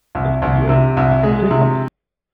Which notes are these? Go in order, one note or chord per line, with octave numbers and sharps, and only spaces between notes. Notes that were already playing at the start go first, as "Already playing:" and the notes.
C2
C2
C3
C2
G#3
C3